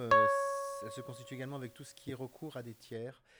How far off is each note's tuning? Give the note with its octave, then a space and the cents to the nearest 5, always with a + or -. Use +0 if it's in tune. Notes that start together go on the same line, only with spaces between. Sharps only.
C#5 +0